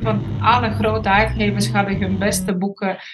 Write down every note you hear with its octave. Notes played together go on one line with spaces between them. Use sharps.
A#2 C#3 E3
G1 C#2 G#2
B1
B2 A3
G1 D#2 D#3
F#3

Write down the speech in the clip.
Want alle grote uitgevers hadden hun beste boeken